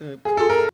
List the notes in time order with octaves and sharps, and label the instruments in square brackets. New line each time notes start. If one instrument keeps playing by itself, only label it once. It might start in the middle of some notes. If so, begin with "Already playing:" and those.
[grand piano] G#4
A4
A#4